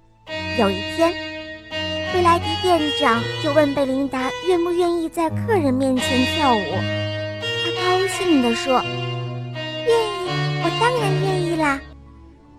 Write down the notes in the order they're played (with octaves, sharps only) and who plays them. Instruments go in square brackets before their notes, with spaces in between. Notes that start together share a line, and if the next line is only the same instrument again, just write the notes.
[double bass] F#2 [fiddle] D#4
[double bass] F#2 [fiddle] D#4
[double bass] F#2 [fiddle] F#4
[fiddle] G#4
A#4
[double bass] A#2 [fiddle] B4
[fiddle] B4
[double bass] G#2
[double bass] F#2 [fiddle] D#4
[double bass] G#2 [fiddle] D#4
[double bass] A#2 [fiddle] A#4
[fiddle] F#4
F4
[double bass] B2
[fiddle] D#4
F4
[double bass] D3 [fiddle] F#4
[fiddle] F4
[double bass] D3 [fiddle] D#4